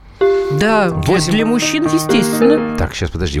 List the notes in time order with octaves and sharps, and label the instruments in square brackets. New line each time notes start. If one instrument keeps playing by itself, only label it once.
[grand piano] F4 [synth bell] G4
[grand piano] F4
D#3
D#3
D#3
D#4
D#4
D#3
[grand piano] A#3 [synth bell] G4
[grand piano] D#4
[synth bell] A#4
[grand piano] A#3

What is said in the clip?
Да, 8... для мужчин, естественно. Так, сейчас, подожди.